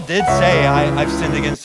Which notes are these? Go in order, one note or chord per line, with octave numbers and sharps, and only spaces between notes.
F#5
C#2 C#5 E5
C#3
E3
C#2
C#2